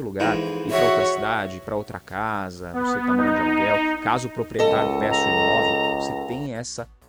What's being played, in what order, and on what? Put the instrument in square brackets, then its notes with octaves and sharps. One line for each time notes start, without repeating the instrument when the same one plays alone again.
[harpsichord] F2 G#2 E3
[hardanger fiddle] F#4 C#5 [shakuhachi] E5
[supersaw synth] B3
D#4
[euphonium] C#2 [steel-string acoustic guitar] A4 D#5
[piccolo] A#5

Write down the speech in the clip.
lugar, ir para outra cidade, para outra casa, você que está morando de aluguel, caso o proprietário peça o imóvel, você tem essa